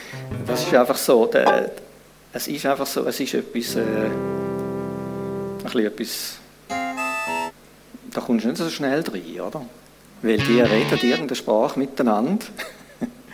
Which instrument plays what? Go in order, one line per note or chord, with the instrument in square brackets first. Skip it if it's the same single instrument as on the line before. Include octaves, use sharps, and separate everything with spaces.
[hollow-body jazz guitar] C3
[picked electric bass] G#2 B2
[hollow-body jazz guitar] B2 B4 D#5 [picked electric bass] D3 D#3 [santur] F#4 A4
[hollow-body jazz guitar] D2 F4 [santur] F3 C#5
[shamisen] G4 D5 G#5
[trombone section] F2 C3 E3 G3
[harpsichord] C4 G#4 [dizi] F5
[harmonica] E5 A5 [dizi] D#6 [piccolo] E7
[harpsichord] E2 [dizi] A#5
[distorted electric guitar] C#3
D2
F#4